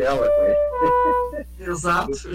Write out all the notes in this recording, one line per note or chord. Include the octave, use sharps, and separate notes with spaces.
D5
B4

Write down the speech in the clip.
ela com ele. Exato,